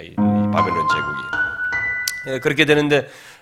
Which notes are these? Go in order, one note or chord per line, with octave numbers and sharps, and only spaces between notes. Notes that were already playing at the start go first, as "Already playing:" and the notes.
G#2
C6
F6
F#6
B6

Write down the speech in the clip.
이 바벨론 제국이 예, 그렇게 되는데